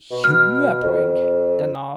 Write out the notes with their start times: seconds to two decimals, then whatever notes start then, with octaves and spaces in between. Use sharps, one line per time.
0.11 B2
0.24 F6
0.83 F2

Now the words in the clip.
20 poeng denne